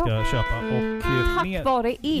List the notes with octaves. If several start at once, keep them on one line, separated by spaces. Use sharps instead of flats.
E4 B4
A3
F4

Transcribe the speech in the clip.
ska köpa. Och eh, Tack med, vare er.